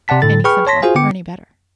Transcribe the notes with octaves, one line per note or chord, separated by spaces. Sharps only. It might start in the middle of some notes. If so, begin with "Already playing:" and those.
C3 D5 F#5 A5 B6
A2 D3 A4 A6
G#4 B4 G5 B5 C#6 F6
C#5 A5 C6 A#6 B6
F4 F#4 G#4 C5 F5 G#5
D3 B3 G5 D6 C#7